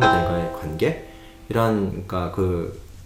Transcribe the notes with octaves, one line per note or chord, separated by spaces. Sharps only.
C4 E4 G#4 C5 G5